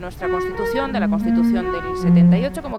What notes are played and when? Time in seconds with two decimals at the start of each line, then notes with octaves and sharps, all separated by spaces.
0.21 F#4
0.56 A#4
0.87 G#3
1.22 A#3
1.63 F#4
1.99 F3
2.33 F#3